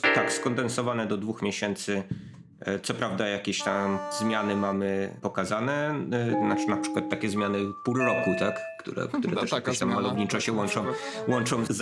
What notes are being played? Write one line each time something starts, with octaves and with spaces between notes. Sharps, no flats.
D4 E4 G4 A4 A#4 C5
D4 D5
D#4 C5 G#5
D6
E5 A6 D#7 E7
D6
A#3
F#2
G#2
G#3
A4
C#4
A3
C#5
E2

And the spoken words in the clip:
tak skondensowane do dwóch miesięcy co prawda jakieś tam zmiany mamy pokazane, e, znaczy na przykład takie zmiany pół roku, tak? które, które no, też jakoś tam malowniczo się łączą, łączą z